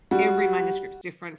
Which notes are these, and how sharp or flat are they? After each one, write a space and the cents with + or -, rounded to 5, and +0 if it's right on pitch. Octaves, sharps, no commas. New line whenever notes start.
G3 -10 F#4 +0